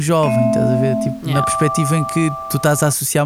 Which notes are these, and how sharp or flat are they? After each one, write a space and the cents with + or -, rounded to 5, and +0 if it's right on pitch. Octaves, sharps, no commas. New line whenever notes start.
A3 +0 C4 +0 E5 +0
E5 -5 G5 +0 D6 +0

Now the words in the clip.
jovem, estás a ver? Tipo, Yeah. na perspectiva em que tu estás a associar